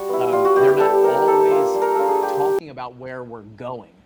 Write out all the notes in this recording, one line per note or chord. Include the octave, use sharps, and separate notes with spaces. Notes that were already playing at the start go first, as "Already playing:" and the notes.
Already playing: G3 F#4
B3 E4
G3 F4
F#4
B3 E4 G4
G4
G3 A4
B3 E4 A#4
G3 A4
A#3 D4 F4
G3
A#4
A#3 D4 F4 A4
G#4
G3 G4